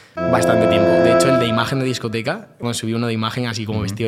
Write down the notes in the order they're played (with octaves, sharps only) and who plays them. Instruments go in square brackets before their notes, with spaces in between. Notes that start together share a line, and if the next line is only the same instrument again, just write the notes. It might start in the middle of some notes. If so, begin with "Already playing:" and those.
[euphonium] F2 [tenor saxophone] E4